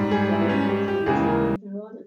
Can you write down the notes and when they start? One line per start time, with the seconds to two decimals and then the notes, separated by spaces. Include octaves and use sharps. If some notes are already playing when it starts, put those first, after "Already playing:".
Already playing: G#2 G3
0.11 G#4
0.31 E4
0.41 B3
0.49 C#4
0.69 G4
0.88 G4
1.06 D#2 C#3 E3 G#3 G#4
1.26 A#4